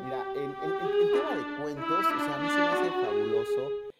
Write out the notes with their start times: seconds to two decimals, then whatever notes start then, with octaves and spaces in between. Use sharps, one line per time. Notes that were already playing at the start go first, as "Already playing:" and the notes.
Already playing: G4
0.52 G4
0.85 G#4
1.15 D4
1.78 E4
2.10 D4
2.41 D4
2.73 F#4
3.04 G#4